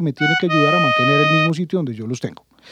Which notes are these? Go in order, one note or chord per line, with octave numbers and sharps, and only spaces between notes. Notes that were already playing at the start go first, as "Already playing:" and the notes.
F#5
D#5